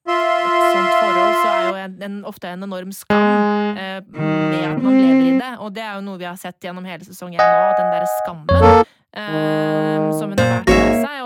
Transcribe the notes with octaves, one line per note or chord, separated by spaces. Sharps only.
F4 E5 C6
G#3
D#3
C4
D#5 F#5 G#5
F2 C#5
A#3 A4
D#3
A#2 C5
A1 G#2 A#3 F#4 C#5 E5 A#6